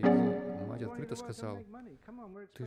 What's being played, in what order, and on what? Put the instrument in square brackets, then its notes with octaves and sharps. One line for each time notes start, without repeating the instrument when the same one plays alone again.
[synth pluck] F#3 B3 C#4 G#4 D5 F#5